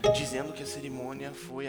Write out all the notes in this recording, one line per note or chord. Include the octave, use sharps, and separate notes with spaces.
G#4 D#5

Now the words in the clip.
dizendo que a cerimônia foi